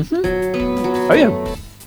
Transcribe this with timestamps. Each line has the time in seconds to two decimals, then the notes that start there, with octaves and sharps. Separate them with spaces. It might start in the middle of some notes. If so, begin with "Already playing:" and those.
0.24 F#3
0.54 B3
0.84 F#3
1.14 A3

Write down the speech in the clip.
Está bien.